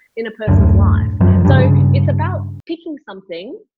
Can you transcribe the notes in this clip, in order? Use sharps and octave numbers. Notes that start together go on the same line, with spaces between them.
D1 F#2 A2 D3
F#2 F3
G2 C#3